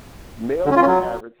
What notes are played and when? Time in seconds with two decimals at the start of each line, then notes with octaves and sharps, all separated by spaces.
0.66 D3
0.71 C#4
0.76 F4
0.81 C#4
0.87 F#3